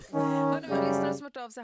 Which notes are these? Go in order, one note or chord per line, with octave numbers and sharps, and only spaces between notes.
D#3 C#4
F#2 C#3 G3 G#3